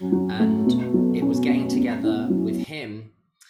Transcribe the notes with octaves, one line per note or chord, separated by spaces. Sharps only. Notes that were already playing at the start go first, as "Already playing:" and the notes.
Already playing: F#3 C#4
F#3
A3
B2
F#3
C#4
B2
C#4
E4
F#3